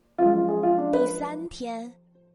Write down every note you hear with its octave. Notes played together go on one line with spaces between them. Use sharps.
F#2 F3 G#3 F4
F4
G#4
F4
D4
B4